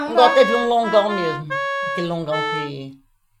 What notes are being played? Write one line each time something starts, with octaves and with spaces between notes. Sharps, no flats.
C#5
E4
F4
C#5
A4